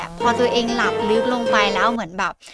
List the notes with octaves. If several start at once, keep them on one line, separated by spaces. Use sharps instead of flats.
G2 F3 A3 A#4
G4
F4
G4
G2 D#3 G3 A4
A#4
C5
A#4
D2 D3 A3 C5
A#4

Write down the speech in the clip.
พอตัวเองหลับลึกลงไปแล้วเหมือนแบบ